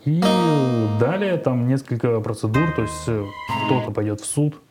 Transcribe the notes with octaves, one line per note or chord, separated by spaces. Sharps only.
A#3 D#4
D#2 C5 D#5
B5 C6
A2 C3 G#3 D#4 A#5